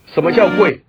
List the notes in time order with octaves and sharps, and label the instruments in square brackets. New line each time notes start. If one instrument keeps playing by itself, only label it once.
[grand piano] B3
[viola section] A#3 F4 A#4 D5 [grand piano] D4
[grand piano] F#3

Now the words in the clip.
什么叫贵？